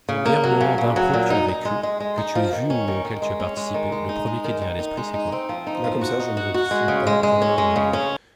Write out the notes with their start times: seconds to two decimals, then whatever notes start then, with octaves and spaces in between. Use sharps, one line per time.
0.09 C#3
0.26 A#3
0.44 F#3
0.61 C#3
0.78 C#3
0.96 F#3
1.14 A#2
1.30 D#4
1.48 D#4
1.65 G#3
1.83 G#3
2.00 G#3
2.18 D#4
2.35 F3
2.53 D#3
2.70 C#4
2.88 D#3
3.05 D#3
3.22 G#3
3.40 C#4
3.57 G#3
3.74 D#3
3.92 G#3
4.09 D#4
4.27 G#3
4.45 D#3
4.62 D#3
4.79 D#4
4.97 G#3
5.14 D#4
5.32 C4
5.49 F3
5.67 D#4
5.84 F3
6.01 F#4
6.19 D#4
6.37 F#4
6.54 F#4
6.71 G#3
6.88 C#3
7.07 G#3
7.23 G#3
7.42 C#4
7.58 G#3
7.76 C#3
7.93 C#4